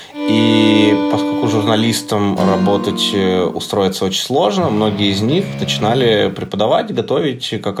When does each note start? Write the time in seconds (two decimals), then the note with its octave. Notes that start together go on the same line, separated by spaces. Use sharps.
0.13 D4 B4
2.37 F#3 A#3 D#4 F4
4.62 A2 D#3
5.29 C#2 C#5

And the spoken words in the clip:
И поскольку журналистам работать, э, устроиться очень сложно, многие из них начинали преподавать, готовить как